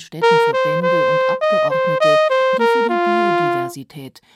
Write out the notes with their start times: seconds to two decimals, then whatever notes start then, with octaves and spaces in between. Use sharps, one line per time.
0.23 A#4
0.53 C5
0.82 C5
1.41 D#5
1.70 C5
2.01 D#5
2.30 C5
2.59 A#4
2.89 F4